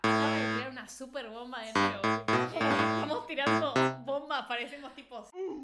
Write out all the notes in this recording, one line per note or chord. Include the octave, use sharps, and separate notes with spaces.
A2
G2
A2
A2
B2
A2
G2
A2
A2
C3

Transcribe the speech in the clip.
Acaba pero- de tirar una super bomba de Sí. nuevo, tipo, Eh. estamos tirando bombas, parecemos tipos.